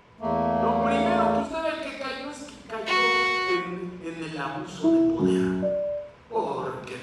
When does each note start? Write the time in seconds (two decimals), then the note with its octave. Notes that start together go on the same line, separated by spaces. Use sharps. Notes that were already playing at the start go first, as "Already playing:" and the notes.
0.20 E2 A3 A#3
2.87 F#4
4.84 E4
5.19 F#2
5.62 D5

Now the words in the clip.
Lo primero que usted ve que cayó es que cayó en, en el abuso de poder. Porque